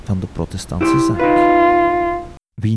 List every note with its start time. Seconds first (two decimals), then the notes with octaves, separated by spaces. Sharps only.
0.81 E4 G4 C5
1.20 D#4 F4 B4